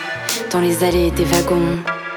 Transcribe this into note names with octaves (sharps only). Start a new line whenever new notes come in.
A#2
A3 C4 A#4
A#2 C5
A#4
A3 C4 C5
C#2 C#5
C#3 A3 C#4
C#2 C5
C#3 A3 C#4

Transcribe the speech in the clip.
Dans les allées des wagons,